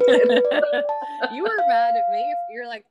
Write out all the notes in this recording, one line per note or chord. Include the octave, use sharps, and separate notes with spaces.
B4
D5
A5
F5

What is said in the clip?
did. you were mad at me. You're like,